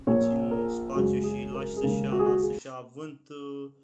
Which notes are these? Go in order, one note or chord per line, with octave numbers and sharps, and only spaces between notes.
A#1 A#2 A#3 C#5
A#4
F#2 C#3 G#3 F#4
G#4
A#4
G#4
D#2 C#3 G#3 A#4
F#4
G#4
F#4
G#4